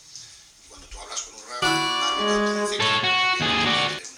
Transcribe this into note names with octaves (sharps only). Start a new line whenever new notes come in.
E4 F#4 D5
G#3
A4 C#5
F#4
D#2 G#4
F#4 D5